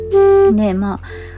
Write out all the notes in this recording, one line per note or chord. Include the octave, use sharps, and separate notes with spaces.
G4